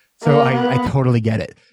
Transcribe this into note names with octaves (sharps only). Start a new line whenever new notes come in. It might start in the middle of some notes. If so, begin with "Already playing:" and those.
A#3
B3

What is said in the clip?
So I I totally get it.